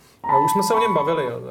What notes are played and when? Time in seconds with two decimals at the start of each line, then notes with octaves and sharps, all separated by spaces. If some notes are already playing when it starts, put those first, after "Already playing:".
0.24 A#5
0.29 A5 B5
0.74 B5 C#6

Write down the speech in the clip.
Eh, už jsme se o něm bavili,